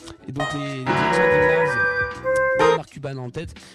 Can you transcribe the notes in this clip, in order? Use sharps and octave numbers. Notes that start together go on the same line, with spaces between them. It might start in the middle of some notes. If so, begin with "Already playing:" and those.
D#5
D2 F#3 E4 A#5 B5
A#4 B4 C#5
B4 D6 G6
C5
A4 A#4 D#6